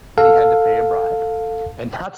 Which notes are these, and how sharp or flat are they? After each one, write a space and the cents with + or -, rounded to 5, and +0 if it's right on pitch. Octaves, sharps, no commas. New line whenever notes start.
A4 +15 F5 +15